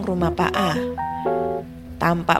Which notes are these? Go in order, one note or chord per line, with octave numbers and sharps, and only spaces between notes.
D#2 F4
F#4
D5 F#5 C#6 D#6
B3 B4
G5 A#5
F#4 G4 A4 C#5 F5 G#5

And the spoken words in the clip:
rumah Pak A. Tampak